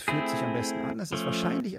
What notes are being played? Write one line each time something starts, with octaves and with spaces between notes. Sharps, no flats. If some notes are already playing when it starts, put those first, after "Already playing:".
A3 C4 E4 G#4
F3 A3 C#4